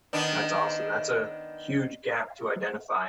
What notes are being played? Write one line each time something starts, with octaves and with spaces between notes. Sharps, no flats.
D#3 B3 D4